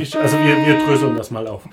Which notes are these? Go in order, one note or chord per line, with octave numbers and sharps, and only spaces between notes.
D#4